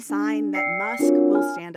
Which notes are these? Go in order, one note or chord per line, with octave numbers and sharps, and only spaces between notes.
D4
D5 G5 E6 C7 C#7
C4 D4 F4 F#4 A#4 C#5
G#5 B5 F6